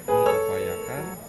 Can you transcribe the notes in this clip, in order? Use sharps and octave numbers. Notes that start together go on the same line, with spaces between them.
G#4 B4
A4 C#5
F#3